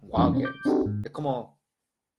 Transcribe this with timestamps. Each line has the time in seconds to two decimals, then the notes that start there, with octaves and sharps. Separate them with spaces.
0.17 F2 E3 G3 A#3 C#4 D4
0.33 B2 C4 C#4
0.45 D6 G6
0.65 C4 D4 D#4 F#4 G4 A4
0.86 G#2